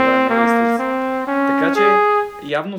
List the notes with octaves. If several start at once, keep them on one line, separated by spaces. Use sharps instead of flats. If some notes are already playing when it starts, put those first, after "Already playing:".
Already playing: C4
A#3
C4
C#4
G#4